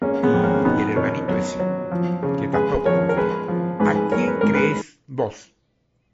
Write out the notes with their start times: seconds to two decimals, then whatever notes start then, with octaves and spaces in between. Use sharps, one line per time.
0.02 G#3 A#3 C#4
0.23 G#3 B3
0.34 F2
0.44 A#3 C#4
0.65 B2 B3 D#4
0.96 B2 A#4 C#5
1.28 F#3
1.59 F#3
1.92 F3
2.23 C#3
2.53 G#3 G#4 B4
2.85 F3 A#4 C#5
3.09 A#4
3.17 G#3 G#4 B4
3.48 F3
3.80 G#2 G#4 B4
3.95 G#4 B4
4.12 F#3 A#4 C#5
4.28 B4
4.41 G#2 A#4
4.54 G#4 B4